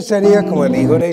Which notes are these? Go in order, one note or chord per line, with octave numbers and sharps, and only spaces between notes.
F#3 E4 G4
F#3
F#3 B3
C4
B2 D#4
E4